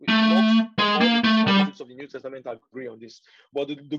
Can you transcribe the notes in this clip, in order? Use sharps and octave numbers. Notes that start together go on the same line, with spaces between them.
A3
G#3
A#3
A3
G3